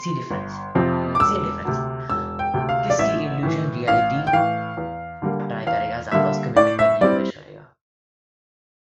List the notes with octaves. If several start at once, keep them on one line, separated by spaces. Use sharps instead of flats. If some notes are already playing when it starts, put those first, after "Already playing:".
Already playing: C6
G1
F2 C3 F3 C4
D6
E1 E6
D2 C3
E1 E6
G5
D2 C3
F5
D5
A1 E5
A2 E3
A1 F5
G5
A2 E3 F5
E2
D3 G3 A#3
E2 F5
D3 G3 A#3 E5
A2 D5
E5
G3 C4 E4 D5